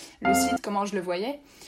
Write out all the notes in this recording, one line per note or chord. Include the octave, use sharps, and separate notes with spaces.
F2 F5